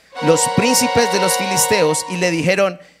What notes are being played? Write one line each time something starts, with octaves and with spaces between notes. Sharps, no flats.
A#4 C5 C#5 F#5 A#5 B5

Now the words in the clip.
los príncipes de los filisteos y le dijeron,